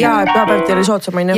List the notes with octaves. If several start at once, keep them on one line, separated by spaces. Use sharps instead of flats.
D4
F#5 G5 A#5 C#6
E4 B4 C5
C4 F#4 A#4 E6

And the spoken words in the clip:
ja pühapäeviti oli soodsam onju.